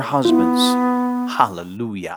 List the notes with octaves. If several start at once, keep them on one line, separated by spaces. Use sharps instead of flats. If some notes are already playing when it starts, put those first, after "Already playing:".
B3 E4 F4